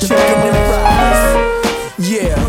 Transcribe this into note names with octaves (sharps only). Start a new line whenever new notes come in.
G#3 C#5
G#3
G#5
A#3
F#5
D#5
C#5
A#4